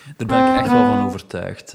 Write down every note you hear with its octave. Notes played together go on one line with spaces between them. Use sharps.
C4
B3